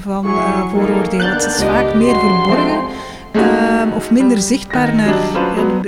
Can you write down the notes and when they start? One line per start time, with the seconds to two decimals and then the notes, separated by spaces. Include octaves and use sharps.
0.24 F#3 E4 G#4 C#6
0.75 A#3 D#4 G#4 A4
1.20 D#3 B3 D4 F#6 G6 A6
1.59 C#2 G4 D#5
2.03 G2 C#3 F#4 C6
2.49 D3 F3 G#3 A3 C4
3.34 G#3 A3 C#4 D#4 F#4
4.20 G3
4.70 D#3 A#6
5.06 F#3 G3 D4 D#5
5.34 F#3 C#4 D4 F4 B4 C5
5.57 F#3 B3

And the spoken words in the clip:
van uh, vooroordelen. Het is vaak meer verborgen. Um, of minder zichtbaar naar ja, de,